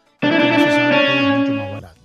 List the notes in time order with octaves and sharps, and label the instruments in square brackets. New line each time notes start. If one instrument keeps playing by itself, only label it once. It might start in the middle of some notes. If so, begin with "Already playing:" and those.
[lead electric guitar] D4
E4
D4
E4
D4
C#4